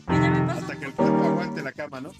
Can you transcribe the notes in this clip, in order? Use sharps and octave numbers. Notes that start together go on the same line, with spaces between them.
F2 C3 D#3
D#3 G3 A#3 C#4